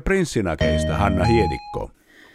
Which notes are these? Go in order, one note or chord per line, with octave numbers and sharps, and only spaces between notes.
D#2 A#3 D#5
G#5